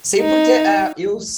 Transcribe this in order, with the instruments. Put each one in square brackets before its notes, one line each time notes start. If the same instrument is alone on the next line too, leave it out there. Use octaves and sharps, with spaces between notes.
[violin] D#4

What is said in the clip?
Sei porque uh, eu,